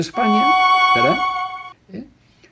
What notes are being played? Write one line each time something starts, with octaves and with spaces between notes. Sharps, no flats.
F#5 C#6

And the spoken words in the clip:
España, ¿verdad? ¿Eh?